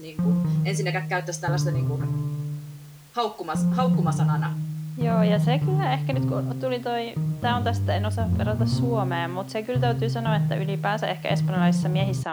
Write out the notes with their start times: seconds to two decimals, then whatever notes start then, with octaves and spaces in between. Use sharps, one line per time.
0.19 F3
0.44 D#3
1.48 D3
1.74 C3
2.00 D3
3.55 F3
3.81 F3
3.94 D#3
4.07 D3
4.20 D#3
5.01 D#3
5.10 F3
5.36 D#3
5.62 D3
6.13 C3
7.16 D#3
7.42 A2
7.55 G2
8.20 F2
8.33 A2
8.46 A#2
8.59 A#2
8.72 C3
9.75 C3
10.27 D#3
11.30 D#3
11.56 F3
11.83 D#3
12.00 C3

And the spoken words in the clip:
niin kuin, ensinnäkään käyttäisi tällaista niin kuin haukkumas, haukkumasanana. Joo, ja se kyllä ehkä nyt kun tuli toi, tämä on tästä, en osaa verrata Suomeen, mutta se kyllä täytyy sanoa, että ylipäänsä ehkä espanjalaisissa miehissä